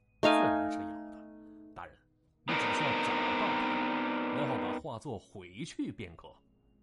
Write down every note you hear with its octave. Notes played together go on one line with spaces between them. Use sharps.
A3 D#4 F5 G#5
B3 C4 D4 D#4 A#4